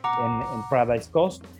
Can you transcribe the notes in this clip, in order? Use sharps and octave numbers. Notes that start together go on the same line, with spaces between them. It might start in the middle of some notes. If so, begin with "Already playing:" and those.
F#5 A#5 D6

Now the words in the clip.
en, Paradise Coast.